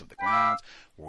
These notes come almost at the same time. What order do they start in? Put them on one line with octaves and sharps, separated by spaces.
G5 B5 D6 E6 F5